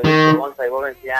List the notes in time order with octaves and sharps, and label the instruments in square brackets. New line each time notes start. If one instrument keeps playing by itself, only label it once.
[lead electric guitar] D#3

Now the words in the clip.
he dicho, Gonza, y vos me decías,